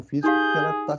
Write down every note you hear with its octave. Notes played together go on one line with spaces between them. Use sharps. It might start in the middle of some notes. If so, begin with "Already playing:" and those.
D#4 G4 G#4 F5 G6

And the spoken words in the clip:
físico, porque ela está